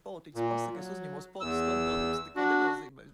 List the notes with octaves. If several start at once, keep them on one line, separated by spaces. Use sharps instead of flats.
A#2
F#3
E2 E6
D4 F#4